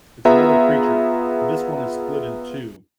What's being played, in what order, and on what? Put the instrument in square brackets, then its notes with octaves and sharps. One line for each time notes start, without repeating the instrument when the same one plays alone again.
[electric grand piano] B3 F4 G#4 B4 E5 A#5